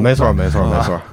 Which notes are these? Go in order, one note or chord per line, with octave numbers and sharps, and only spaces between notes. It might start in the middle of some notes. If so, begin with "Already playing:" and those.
D2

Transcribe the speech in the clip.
没错，没错没错。